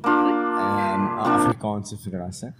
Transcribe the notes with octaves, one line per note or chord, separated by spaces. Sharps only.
A#3 D4 F4
C3 F3 A#3 D4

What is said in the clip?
Goed. Ehm um, 'n Afrikaanse verrassing.